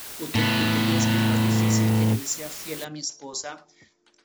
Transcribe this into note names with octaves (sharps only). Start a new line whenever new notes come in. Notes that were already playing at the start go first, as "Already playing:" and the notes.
A2 B3